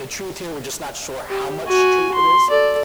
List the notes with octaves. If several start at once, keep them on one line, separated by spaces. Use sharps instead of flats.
G4
F#4 G#5
C6
A4 D5